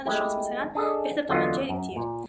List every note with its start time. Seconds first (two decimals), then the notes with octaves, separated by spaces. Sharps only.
0.05 G#3 A3 E4 G4
0.75 D4 G#4 A4 D#5
1.29 E2 D3 F#3 F4 D#5
1.69 F#2
1.96 A#2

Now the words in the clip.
هذا الشخص مثلا بيحضر Tom and Jerry كثير